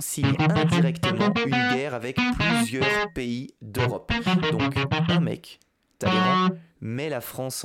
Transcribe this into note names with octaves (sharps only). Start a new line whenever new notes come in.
C#3
D#3
D#3
F3
F#3
G#3
A#3
B3
B3
G#3
A#3
G#3
B2
A#3
F#3
D#3
C#3
C#3
D#3
F3
F#3